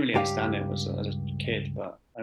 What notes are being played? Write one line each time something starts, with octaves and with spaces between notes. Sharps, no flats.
C#2 G2 G4 F5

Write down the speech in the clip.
really understand it as a, as a kid, but I